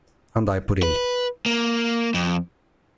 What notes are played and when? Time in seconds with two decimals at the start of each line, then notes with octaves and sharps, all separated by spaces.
0.83 B4
1.46 A#3
2.14 F2